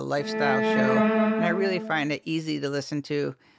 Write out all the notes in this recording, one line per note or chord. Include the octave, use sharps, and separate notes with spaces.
A3